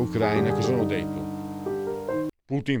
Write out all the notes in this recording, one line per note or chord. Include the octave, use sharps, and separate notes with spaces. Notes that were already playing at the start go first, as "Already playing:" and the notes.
Already playing: F2 D#3
G#4
G2 D3 G4
G#4
G4
D#4
G4
A#4
D#3 C5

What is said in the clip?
Ucraina. Cosa hanno detto? Putin